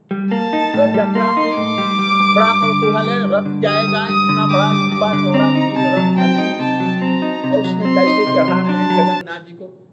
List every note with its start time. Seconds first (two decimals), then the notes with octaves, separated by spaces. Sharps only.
0.11 G3
0.31 A#3 A5
0.53 D#4
0.74 A2
0.94 G3
1.15 A#3 C6
1.37 D#4
1.57 A2 D6
1.78 G3
1.99 G3
2.20 G2
2.41 G2
2.62 D3
2.83 G3
3.04 G2
3.24 G2
3.46 D3
3.66 G3 D#6
3.88 G2
4.08 G2 D#6
4.29 D3
4.50 G3 D6
4.71 G2
4.92 G2 D6
5.13 D3
5.34 C4 A#5
5.55 D#4
5.76 C3 A5
5.97 F#3
6.17 C4 G5
6.38 D#4
6.59 C3 A5
6.80 F#3
7.02 C4 A#5
7.22 D#4
7.44 C3
7.64 F#3
7.85 C4 C6
8.07 D#4
8.27 C3
8.48 F#3
8.69 D4 A5
8.90 F#3